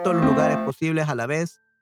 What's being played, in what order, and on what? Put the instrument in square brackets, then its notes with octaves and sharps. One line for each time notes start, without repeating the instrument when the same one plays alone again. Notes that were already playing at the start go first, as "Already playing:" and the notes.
Already playing: [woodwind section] F3
A3
[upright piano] C4
[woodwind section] F3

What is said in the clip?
todos los lugares posibles a la vez